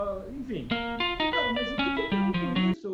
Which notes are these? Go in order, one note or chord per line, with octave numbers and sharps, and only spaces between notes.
A#3
F4
D#4
B4
D5
C#4
E4
G3
F3
F#3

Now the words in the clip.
enfim. Falei, cara, mas o que, que eu tenho a ver com isso?